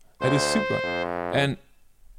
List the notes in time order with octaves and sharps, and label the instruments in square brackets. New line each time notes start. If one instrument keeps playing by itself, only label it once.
[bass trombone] D2 [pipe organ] C5
[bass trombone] F2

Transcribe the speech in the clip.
Het is super. En,